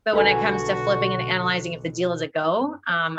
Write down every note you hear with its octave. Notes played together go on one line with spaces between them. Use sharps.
B1 D3 F#4 A4 B4 G#5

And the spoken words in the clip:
But when it comes to flipping and analyzing if the deal is a go, um,